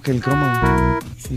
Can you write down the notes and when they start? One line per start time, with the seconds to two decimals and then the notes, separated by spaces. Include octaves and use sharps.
0.25 F#4
0.62 B1 E4 A#4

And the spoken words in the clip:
que el croma, güey? Y